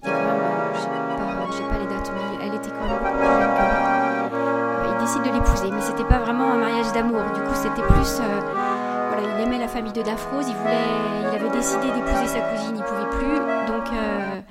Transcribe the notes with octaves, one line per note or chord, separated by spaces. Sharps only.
C#3 E3 G3 A#3 C#4 G#5
A#5
B5
B5
D#6
B5
A#2 G#3 C#4 C#6
B5
B5
B2 G3 A#3 C#4 A#5
G5
G#5
G5
G5
A#2 A#3 C#4
D#3 A#3 C#4 B4
A#4
D#3 G#3 C#4
G4
B2 G#3 B3 G4
E5
E3 G#3 B3
E5
C#5
E3 G3 C#4 D#5
G#4
G4
D#5
E5
G5
E5
A#2 A#3 C#4
E5
C#3 G#3 G5